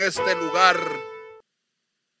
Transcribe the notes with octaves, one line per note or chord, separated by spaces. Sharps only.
A4 B4